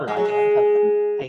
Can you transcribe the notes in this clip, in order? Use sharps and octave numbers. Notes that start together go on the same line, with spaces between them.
G#3
F#3
G#3